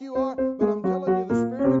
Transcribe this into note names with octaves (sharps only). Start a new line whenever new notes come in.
C4 C5
C4 C5
G#3 G#4
F#3 F#4
F#3 F#4
A#2 A#3
C#4
C3 C4